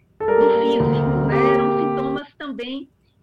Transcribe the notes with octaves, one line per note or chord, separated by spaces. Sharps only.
A4
G3 A#4
A#3
D2
C4
A#3 G4